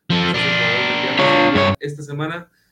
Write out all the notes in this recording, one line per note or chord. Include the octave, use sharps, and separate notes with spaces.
F3 A4
D4 A#4
F4 C#5
G2 C#5